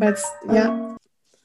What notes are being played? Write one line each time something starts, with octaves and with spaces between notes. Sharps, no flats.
D5 D#6 E6 G6 A6 A#6
A#5
A3 A#3 C#4 A#4 G#6
E5 C#6